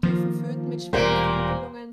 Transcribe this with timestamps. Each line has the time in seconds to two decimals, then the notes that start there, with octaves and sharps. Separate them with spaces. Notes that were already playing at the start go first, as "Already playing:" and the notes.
0.03 D#3 F3 A#3
0.93 E1 E2 A#2 G3 A#3 G4 C5